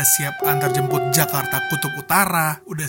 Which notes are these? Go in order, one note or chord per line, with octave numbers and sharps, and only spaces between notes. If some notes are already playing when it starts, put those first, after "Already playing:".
Already playing: G5
G4 F#5
F#4
F#4 F5
G5